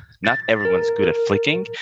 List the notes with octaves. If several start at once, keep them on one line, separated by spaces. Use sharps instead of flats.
A6
A#4